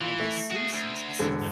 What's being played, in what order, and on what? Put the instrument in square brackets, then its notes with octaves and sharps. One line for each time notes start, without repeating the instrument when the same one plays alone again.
[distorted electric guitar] E3 [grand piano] F4
[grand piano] A3
[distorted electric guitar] F#4 G#4
D2
[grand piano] E1 D3 A4